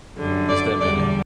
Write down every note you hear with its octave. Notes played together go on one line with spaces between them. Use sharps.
F#2 D3 G3
D5
E2 D3 G3 D5